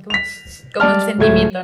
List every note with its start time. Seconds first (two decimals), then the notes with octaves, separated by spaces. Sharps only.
0.10 B6 F7
0.80 G3 D5 A5 F6
1.18 D1 C#2 A3 G#6